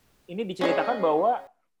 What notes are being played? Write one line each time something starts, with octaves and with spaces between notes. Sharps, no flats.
C#4 G#4 D#5